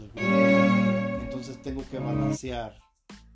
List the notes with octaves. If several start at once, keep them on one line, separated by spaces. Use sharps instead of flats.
A#2 G3 C#4 C#5
C#3 G#3 D#4